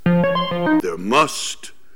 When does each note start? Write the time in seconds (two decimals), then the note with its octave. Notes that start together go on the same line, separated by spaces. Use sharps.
0.06 F3
0.24 C#5
0.35 C6
0.51 F3
0.66 D#4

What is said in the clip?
There must